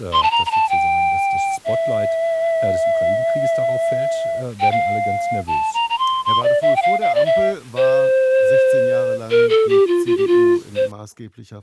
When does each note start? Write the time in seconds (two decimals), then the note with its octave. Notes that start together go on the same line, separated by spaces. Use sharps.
0.13 C6
0.23 A5
0.31 A#5
0.46 A#5
0.51 A5
0.70 G5
1.65 E5
4.60 G5
4.71 F5
5.47 A5
5.74 A#5
5.90 A#5
5.98 C6
6.25 C6
6.43 D5
6.62 E5
6.76 G5
6.82 F5
7.01 F5
7.15 D5
7.26 E5
7.77 C5
9.31 A#4
9.49 A4
9.69 G4
9.87 F4
10.06 F4
10.18 G4
10.27 F4
10.76 C5